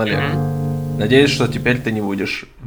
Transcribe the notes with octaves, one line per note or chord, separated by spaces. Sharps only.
G1 D3 A#3 G#4 C5